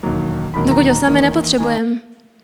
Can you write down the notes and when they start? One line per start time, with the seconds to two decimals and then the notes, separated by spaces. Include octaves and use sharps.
0.03 E1 D#2 D#3 F#3 A#3
0.54 E1 D#2 D#3 F#3 A#3 B5
0.71 A#5
0.90 A#5
1.07 E2 D#3 A#3
1.58 D#3 A#3 G#5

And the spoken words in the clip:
dokud ho sami nepotřebujeme,